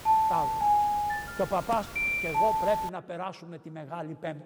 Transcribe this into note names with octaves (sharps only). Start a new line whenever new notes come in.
A5
G#5
A6
F6
D7
A5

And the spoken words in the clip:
Σταύρωσης είναι. Και ο παπάς και εγώ πρέπει να περάσουμε τη Μεγάλη Πέμπτη.